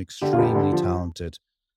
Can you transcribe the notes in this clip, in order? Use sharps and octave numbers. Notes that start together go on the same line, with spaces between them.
D3 G4
F4
F1
G4
D3
F3